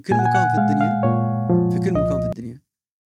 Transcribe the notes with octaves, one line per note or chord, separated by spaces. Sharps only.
A#2 G#5
F#5
G#5
F#5
G#3 F5
F5
A#2 C#5
F3
C2 D#5